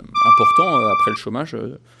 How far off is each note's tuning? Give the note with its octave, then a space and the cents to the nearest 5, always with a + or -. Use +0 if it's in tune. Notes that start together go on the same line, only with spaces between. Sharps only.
D6 +0